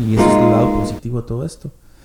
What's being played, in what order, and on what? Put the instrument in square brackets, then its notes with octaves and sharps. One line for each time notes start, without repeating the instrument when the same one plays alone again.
[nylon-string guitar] G#3 A#3 D#4 F4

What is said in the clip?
y eso es el lado positivo de todo esto.